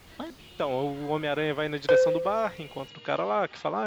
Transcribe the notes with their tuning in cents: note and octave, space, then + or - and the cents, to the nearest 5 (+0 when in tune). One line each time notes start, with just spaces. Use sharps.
C5 -30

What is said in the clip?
Mas Então, o Homem-Aranha vai na direção do bar, encontra o cara lá, que fala,